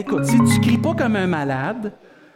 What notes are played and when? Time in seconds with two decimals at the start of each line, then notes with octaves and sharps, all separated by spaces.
0.07 C#4
0.18 C#3
0.29 A#3
0.40 G#2
0.51 G#3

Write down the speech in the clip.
écoute, si tu cries pas comme un malade,